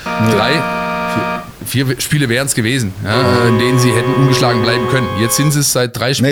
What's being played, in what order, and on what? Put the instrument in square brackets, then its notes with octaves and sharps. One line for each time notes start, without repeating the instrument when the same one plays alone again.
[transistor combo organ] F3 A#3 D#5 D6
[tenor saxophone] B2 [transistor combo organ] G#4 C5 C#6